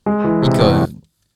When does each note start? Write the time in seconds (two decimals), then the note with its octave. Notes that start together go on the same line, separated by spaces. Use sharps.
0.06 G#3
0.24 E3
0.42 C3
0.60 E2